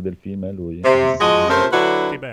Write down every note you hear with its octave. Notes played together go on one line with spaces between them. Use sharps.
C3
F3 G#3 F#4 D#5
C3 A3 C#4 A#4 C5
D3 F#3 D4 E4 F#4 B4